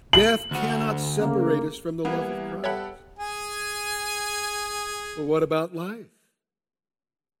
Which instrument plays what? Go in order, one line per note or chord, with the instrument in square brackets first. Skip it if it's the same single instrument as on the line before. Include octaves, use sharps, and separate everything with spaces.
[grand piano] F#7
[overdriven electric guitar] D2 F#4
[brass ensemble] C#3 A3 A#3
[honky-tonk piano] E3 A#3 [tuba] G3 [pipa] B3
[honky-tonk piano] G4 A4 F#5 [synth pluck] C#5 E5 B5
[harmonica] G#4 G#5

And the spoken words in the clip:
Death cannot separate us from the love of Christ. Well, what about life?